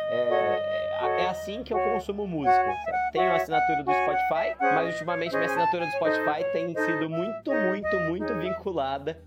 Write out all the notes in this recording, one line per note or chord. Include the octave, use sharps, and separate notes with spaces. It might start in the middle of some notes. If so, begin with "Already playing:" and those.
Already playing: D#5
F#4 A4 C#5
F#4 A4 C#5
F#4 C#5
F#4 C#5 F#5
G#5
E5
F#5
F#4 C#5 E5
F#5
F#4 C#5 G#5
F#5
E5
C#4 G#4 C5 F#5
D#5
C#5
E5
C#4 G#4 C5 D#5
G#5
A5
G#5
C#5
D#4 A4 C5 D#5
C#5
D#4 A4 C5 D#5
E5
D#4 G#4 C#5 D#5
D#5
D#4 G#4 C#5
E5